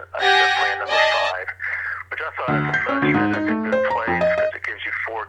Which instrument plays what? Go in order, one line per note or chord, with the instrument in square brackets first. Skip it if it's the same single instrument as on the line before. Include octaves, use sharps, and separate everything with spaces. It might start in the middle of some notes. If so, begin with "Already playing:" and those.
[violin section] G4 F#5 G#5 G6 A#6
D5 D#5 G#5 A5
[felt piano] D2
G6
C#4
D2
G#2
D#4
A3
C5
A#5
F2
D#5
D#5